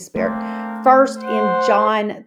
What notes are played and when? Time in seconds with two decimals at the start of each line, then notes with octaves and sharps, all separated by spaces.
0.16 A3 A#3 C4 D4
1.20 C5 F#5